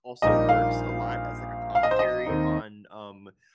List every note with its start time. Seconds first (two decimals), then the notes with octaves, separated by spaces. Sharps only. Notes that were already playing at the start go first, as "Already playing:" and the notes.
0.22 A#1 A#2 G3 A#3 D#4 D#5
0.49 F5
1.75 F5
1.83 D#5
1.91 C5
1.99 D#5
2.26 D#2 D#3 C4 D#4